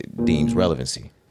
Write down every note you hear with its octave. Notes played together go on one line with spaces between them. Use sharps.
A#2